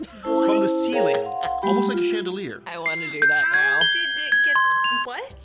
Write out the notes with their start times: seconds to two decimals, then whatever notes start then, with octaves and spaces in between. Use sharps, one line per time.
0.23 C#4 E4 C5 A5 E6
0.92 G#4 A#4 C#5 F5 G5 A#5
1.22 F5 F#5 C6
1.62 G3 G#3 A#3 G4 G5 B5
1.94 F4
2.86 C7
3.22 G6
3.54 G#6
3.81 G7
4.32 G#6
4.56 C6
4.84 F7